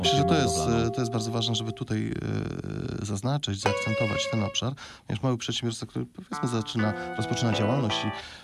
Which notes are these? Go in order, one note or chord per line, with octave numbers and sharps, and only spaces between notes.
G4 F5
B4 C#5
D3
F3 B3 F#5
E3
D2 B3 C4 B4
A2 G4 D5 G#5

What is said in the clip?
Myślę, firmę to jest, to jest bardzo ważne, żeby tutaj zaznaczyć, zaakcentować ten obszar, ponieważ mały przedsiębiorca, który powiedzmy zaczyna, rozpoczyna działalność i